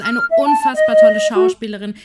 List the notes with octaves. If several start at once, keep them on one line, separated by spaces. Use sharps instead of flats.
F6
E5
A5
D#5
F#4